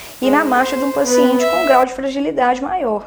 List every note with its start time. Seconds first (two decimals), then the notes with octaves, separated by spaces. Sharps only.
0.22 G#3
0.56 C5
1.04 B3 B4
1.41 E5